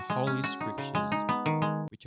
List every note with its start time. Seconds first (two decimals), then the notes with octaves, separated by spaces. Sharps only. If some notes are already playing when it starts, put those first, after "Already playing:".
Already playing: F#4
0.10 G#3
0.27 C#4
0.44 F#4
0.61 D#4
0.78 C#3
0.95 G#3
1.12 D#4
1.29 B3
1.46 D#3
1.62 G#3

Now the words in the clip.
Holy Scriptures, which